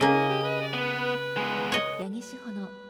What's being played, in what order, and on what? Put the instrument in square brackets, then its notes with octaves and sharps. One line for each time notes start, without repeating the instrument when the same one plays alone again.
[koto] C#3 A#3 [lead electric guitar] D#5
[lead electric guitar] B3
G#3 B3
[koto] C#5 D#5